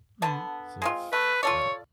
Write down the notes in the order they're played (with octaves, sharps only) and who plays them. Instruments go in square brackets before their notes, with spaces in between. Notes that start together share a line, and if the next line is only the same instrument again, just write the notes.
[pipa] D3 B3 A5
G#3 C4 F4
[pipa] A3 [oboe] B4
[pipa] F4 A4 D5 [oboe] C#5